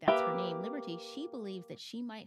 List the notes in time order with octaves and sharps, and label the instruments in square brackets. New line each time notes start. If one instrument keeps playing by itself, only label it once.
[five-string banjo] A#3 G4 B4 E5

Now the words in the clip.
that's her name, Libertie, she believes that she might